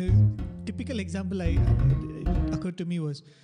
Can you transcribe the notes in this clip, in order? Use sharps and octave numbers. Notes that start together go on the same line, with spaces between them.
G#2
F2
F#2
A#2
A#2
C3
D#3
F3
D#3